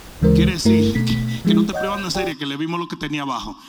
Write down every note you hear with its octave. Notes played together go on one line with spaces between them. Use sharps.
D2 C#3 E3 G#3 A#4 C5
G2 A3 E4 A#4
B2 A3 B6
F3 G#3 E4
C#5 D#5 F#5 G6
F#4 G4 D5 G5